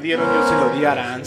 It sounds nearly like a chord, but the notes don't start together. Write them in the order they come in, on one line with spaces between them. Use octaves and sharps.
B3 C#4 A#4 C5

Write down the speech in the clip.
dieron yo se lo di a Aranza.